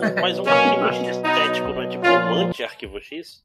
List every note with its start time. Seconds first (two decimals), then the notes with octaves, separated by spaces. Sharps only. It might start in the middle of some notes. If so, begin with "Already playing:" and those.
Already playing: B2 F#3
0.45 B2 F#3 A#3 C#4
1.24 B2 F#3 B3 D#4
2.04 A#2 F3 C#4 F4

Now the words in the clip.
Mas um arquivo X cético não é tipo um anti-arquivo X?